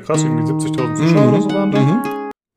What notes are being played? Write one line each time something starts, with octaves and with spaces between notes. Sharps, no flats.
D#3
D#4
G#3
F#5
C#4
G#4